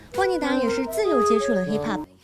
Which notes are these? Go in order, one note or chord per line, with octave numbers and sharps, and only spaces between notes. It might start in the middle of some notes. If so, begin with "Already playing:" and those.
B4
C4
A#4
E5
G#4
C#5
D3
D#4